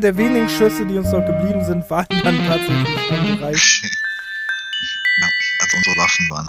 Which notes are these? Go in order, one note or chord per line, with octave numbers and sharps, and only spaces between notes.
D#3 D#4
F#2 G3 D#5
G4
B3
F3
F4
C3
A#4
G#4
E3
G#3
A6
G6
G6
G6
F#7
B6
C#7
B6
D#7
C#7